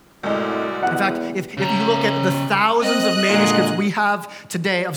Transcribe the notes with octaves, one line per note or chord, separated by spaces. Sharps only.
C2 A2 G#3 F#4 D5
E2 F#5
C#3 A#5
C4 D#5 F#6
A#2 D3 G#3 F4